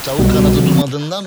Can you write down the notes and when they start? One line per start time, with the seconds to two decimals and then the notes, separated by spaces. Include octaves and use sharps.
0.19 C2 B2 G3
0.58 D3 F3 C4